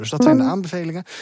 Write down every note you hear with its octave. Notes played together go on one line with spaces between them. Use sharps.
B3
D#4
C4